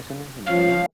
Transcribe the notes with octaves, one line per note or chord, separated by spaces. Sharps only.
F3 C#4 F5